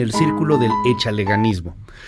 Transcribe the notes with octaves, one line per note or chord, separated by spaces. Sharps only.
G#2 G#3 B5
A5
B5
A5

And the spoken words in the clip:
el círculo del echaleganismo.